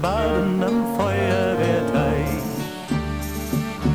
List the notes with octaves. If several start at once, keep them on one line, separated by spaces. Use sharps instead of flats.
D#3 A#3 A#4
F2 A#3 C#4
C3 F#3 A#3 G4 F5
G#2 D3 F3 C#4
A2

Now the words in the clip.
baden am Feuerwehrteich.